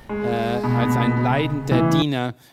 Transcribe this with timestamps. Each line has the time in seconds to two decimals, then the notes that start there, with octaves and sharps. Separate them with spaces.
0.09 G#3
0.63 B2
0.81 B2
0.99 B2
1.17 C#3
1.71 E3